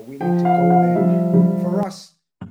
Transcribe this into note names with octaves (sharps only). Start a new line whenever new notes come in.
F3 G5
F5
F3
F5
G3 E5
G3